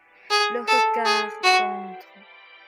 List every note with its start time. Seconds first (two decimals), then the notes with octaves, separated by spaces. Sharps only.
0.30 G#4
0.68 A4
1.05 G#4
1.43 F#4